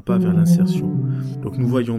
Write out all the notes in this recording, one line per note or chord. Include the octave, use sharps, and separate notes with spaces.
F#3
F3
E3
F3
F#3
D3
C3
D3
C#3
C3
B2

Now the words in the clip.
pas vers l'insertion. Donc nous voyons